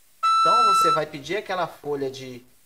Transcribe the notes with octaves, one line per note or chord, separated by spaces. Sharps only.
E6